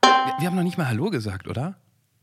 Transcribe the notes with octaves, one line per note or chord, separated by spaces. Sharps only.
C4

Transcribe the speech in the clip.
Wir haben noch nicht mal Hallo gesagt, oder?